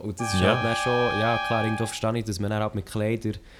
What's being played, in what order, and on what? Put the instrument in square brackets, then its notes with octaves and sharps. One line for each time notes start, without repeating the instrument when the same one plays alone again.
[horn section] D5 G5 G#5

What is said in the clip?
Und das ist Ja. halt dann schon, ja klar, irgendwo verstehe ich, dass man dann halt mit Kleidern